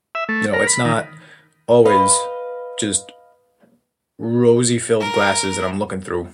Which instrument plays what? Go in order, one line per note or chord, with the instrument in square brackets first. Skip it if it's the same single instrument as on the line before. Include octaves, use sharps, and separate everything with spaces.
[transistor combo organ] E5
A3
A#4
B5
D#3
[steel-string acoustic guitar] B4 D#5 F5
[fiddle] A#4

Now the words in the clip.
you know, it's not always just rosy filled glasses that I'm looking through.